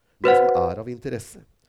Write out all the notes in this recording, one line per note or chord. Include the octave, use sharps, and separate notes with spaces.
F#4 B4 C5 F#5